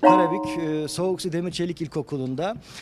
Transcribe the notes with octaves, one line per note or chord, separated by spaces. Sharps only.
D#4 C#5 F5 F#5 A#5 C6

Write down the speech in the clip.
Karabük e, Soğuk Su Demir Çelik İlkokulu'nda